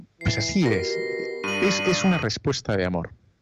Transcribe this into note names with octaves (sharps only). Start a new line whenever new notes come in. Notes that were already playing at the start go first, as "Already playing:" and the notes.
E3 C7
B2 F4 G4 A#4 A#6
G2 D4 D#7 F#7
A#2 D#6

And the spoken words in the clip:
pues así es. es. es. una respuesta de amor,